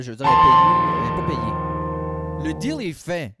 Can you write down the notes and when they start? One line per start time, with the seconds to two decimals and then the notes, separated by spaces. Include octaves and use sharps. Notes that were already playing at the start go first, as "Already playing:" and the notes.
0.24 D#2 F3 A5 C6